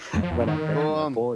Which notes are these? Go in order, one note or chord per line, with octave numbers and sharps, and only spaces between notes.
F2
F3
E2
F#2
D#3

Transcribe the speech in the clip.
voilà. Là, bon.